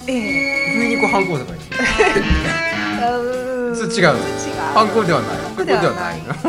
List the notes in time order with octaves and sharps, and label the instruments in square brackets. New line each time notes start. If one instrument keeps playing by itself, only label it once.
[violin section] C#4 C#7 D7
[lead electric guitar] C5
A3
D#3
E4
G#2
[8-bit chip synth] A2 D4 G4
F4